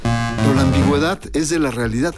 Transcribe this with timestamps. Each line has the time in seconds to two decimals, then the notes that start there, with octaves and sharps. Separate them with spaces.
0.05 A#2
0.38 A2
0.56 F2
0.73 F2
0.82 G2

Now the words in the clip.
Pero la ambigüedad es de la realidad.